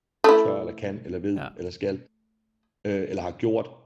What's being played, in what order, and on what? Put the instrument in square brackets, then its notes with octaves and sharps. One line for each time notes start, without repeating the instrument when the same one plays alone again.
[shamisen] A3 E4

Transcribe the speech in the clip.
tør, eller kan, eller ved, ja. eller skal, øh, eller har gjort,